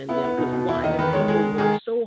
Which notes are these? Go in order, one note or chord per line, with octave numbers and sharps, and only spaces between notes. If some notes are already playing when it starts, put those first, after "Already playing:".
B3 E4
B3
B2 D#4
B2
E2 E4
D#3 D#5
D#3 B4
G#3 C#5
G#3 G#4
G#3
D#3 G#4